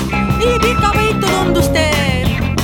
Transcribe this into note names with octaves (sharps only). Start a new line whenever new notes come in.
G#1 G#5 E6
G1 C#4 A#4 D#5 F5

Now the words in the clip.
nii pikavõitu tundus teel,